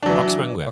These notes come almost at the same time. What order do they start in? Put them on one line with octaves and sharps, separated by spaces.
D4 F#3 E3